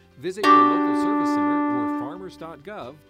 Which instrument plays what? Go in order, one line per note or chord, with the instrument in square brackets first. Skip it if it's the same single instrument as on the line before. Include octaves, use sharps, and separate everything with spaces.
[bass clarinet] D4 [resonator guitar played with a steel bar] F#4 G4